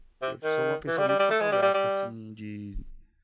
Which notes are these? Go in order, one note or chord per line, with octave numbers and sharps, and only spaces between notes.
C3
D#3
E3
G3
G3
G3
A3
G#3
G3
G3
G3